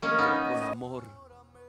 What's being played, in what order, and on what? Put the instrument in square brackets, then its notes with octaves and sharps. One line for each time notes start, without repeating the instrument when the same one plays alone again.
[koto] A#3 C#4 [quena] D#5
[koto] B3 D#4